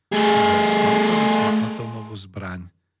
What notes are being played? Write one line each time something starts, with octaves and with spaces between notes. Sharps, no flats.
A3 G#4